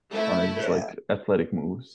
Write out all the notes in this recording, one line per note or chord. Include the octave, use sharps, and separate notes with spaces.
A3 E4